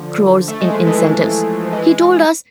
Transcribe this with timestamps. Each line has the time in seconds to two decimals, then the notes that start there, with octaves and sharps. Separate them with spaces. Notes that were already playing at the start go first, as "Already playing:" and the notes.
Already playing: D3 F3
0.48 A3
0.60 G#3
0.74 F3
0.87 E3 G#3
1.65 F3
1.72 E3 G#3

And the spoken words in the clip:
crores in incentives. He told us